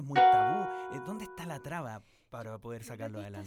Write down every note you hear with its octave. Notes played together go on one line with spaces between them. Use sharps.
F#4 A#4 B4 F5